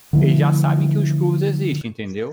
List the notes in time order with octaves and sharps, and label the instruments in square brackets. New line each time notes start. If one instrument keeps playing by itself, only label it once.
[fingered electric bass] D3 E3 F3 A3